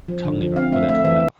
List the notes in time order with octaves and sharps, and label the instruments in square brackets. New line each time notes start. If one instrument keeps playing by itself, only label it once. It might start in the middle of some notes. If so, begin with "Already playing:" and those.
[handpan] F3
D3
F3
C4 F5
A3 E5
A3 E5
E3 E5